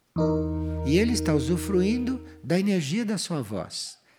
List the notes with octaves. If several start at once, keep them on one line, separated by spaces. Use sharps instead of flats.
E2 D#4 A#4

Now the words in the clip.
E ele está usufruindo da energia da sua voz.